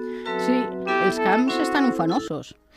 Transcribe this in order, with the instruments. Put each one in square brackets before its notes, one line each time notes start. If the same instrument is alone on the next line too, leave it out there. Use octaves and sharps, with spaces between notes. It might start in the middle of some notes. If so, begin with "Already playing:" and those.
Already playing: [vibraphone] B3 F#4 A4
[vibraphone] F#3 C4 F#4 B4 E5 [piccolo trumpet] A4
[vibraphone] B3 E4 A4 E5 [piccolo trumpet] G4
[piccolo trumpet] A4
[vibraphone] C4 E4 A4 C5 [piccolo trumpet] F#4
[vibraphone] E4 A4